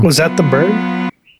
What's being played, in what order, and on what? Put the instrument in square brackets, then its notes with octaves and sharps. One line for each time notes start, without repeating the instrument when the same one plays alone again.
[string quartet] F#3 B3 F4